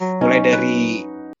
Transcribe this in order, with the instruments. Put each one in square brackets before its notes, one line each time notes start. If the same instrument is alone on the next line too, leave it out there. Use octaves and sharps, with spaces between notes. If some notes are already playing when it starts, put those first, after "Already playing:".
Already playing: [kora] F#3 [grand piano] F#4
[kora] C#4 [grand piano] D#4
[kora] B4